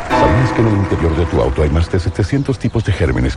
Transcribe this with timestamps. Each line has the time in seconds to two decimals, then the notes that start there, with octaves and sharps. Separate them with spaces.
0.10 B2 E3 C4 D#4 A5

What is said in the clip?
¿Sabías que en el interior de tu auto hay más de 700 tipos de gérmenes